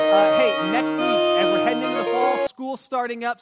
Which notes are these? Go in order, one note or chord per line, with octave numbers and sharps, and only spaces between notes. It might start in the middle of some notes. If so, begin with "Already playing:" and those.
Already playing: D#3 D#5
C#4
D#3
F4 D#5
D#3
F4 D#5
C#5
A#4
C#5
C#4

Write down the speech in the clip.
Uh, hey, next week, as we're heading into the fall, school's starting up.